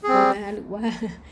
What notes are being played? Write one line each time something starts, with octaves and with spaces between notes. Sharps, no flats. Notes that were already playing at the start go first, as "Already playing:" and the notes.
G3 C4 G#4